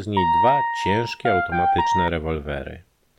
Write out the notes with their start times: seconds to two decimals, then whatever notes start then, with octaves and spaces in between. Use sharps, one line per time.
0.17 A#5
1.25 F5
1.52 G5
1.78 A#5